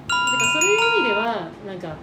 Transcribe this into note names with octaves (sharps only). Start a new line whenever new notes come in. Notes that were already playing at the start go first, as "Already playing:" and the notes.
B5 F6 F7
F7
D#7
F7
D#7
A#5 F6 F7